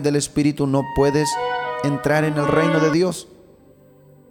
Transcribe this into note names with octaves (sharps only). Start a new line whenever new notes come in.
A#5
B4 F#5
D#5
D4
D4 C#5